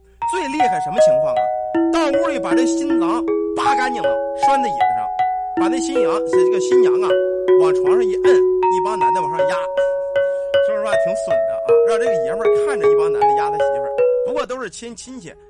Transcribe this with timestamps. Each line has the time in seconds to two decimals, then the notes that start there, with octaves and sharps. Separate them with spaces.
0.22 A#5
0.60 F#5
0.98 D#5
1.37 F#5
1.75 E4
2.13 C#5
2.51 E4
2.90 E4
3.28 G#4
3.66 G#5
4.04 C#5
4.43 G#5
4.81 F#5
5.19 F#5
5.57 E4
5.95 B4
6.33 F#4
6.72 F#4
7.10 C#5
7.48 F#4
7.87 F#4
8.25 F#4
8.63 A#5
9.01 A#5
9.39 C#5
9.77 C#5
10.16 C#5
10.54 C#5
10.92 E5
11.31 E5
11.69 A#4
12.06 E5
12.45 G#4
12.84 G#4
13.22 G#5
13.60 C#5
13.98 B4